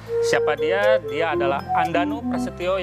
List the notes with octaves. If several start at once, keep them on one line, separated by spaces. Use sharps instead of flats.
A#4
A#4
C5
A4
F4
G3
F#5
D4
B3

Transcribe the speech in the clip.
Siapa dia? Dia adalah Andanu Prasetyo